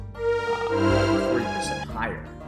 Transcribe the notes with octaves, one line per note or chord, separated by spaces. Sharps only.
A#4
G2 E4 C5 F6
G#5